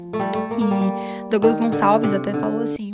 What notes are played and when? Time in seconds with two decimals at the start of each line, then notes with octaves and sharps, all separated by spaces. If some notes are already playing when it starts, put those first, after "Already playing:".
Already playing: F3
0.13 A3
0.19 G3
0.35 A3
0.51 A#3
0.61 A#3
0.71 G3
0.81 G3
1.43 D#3
1.72 D3
2.04 C3
2.34 D3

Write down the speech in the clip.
E Douglas Gonçalves até falou assim,